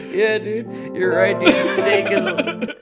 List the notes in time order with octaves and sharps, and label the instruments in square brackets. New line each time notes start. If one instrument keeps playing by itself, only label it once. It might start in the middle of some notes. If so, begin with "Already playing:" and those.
Already playing: [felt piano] G3 C4 A4
A#2
G3 C4
A#2 A#4
E5
D5
C5
G3 C4
D5
A2 E5
D5
E5
F3 A3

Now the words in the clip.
Yeah, dude. You're right, dude. Steak is